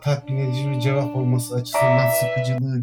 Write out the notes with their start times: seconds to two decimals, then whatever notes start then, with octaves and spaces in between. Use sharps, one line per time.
0.24 D4
1.74 E3 D5 E5 A#5
2.09 B4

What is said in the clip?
tatmin edici bir cevap olması açısından sıkıcılığı